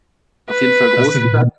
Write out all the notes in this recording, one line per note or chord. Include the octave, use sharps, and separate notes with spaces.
B4